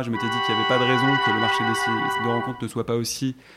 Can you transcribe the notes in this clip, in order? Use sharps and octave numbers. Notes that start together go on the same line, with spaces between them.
F#4 G4 B5